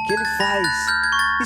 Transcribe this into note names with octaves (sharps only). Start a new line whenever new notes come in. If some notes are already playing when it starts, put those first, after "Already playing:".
Already playing: A5
G#6
F#6
A6
B5 A#6
F#6 A6
F6 G6
G#6
C#6
A6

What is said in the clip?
que Ele faz, e